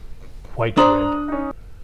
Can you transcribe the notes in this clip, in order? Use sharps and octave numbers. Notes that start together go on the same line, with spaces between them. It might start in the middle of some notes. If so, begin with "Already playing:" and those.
D4 C5 D5 A#5 D#6 F#7
C#4 D#4